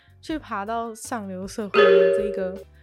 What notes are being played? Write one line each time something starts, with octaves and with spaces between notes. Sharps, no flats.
G4 G#4 A#4 C#5